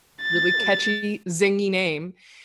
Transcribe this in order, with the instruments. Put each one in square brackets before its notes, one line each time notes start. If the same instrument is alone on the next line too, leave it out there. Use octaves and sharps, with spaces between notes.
[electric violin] A6